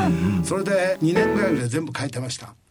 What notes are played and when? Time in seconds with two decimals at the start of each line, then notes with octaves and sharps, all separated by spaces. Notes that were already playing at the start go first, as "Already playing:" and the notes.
Already playing: C#3 G3 C#4 E4 G4
1.15 E2 B2 A3 E4 A4 B4